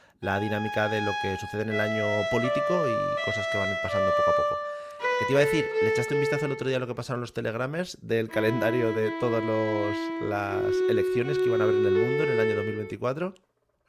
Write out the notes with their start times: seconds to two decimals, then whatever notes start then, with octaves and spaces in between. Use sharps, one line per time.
0.24 G#5
1.71 E5
2.44 D5
3.17 E5
3.90 D5
5.00 B4
5.37 A4
5.73 A4
6.09 A4
8.30 E4
9.02 E4
10.49 F#4
11.22 F#4
11.95 A4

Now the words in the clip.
la dinámica de lo que sucede en el año político y cosas que van a ir pasando poco a poco. ¿Qué te iba a decir? ¿Le echaste un vistazo el otro día a lo que pasaron los telegramers del calendario de todas las elecciones que iban a haber en el mundo en el año 2024?